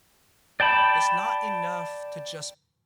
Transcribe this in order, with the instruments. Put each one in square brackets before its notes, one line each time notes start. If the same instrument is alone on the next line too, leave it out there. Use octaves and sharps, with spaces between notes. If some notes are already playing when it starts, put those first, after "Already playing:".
[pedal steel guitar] D5 G5 A5 B5